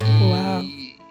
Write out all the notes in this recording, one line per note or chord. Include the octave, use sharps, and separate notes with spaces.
A2